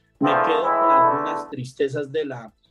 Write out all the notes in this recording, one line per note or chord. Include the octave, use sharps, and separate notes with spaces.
E2 D3 F3 A3 C4
A2 E3 G#3 E4
E2 D3 A3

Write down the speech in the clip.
me quedo con algunas tristezas de la,